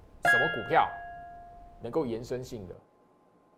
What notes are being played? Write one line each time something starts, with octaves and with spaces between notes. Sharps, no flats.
F5 G#6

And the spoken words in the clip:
什么股票能够延伸性的？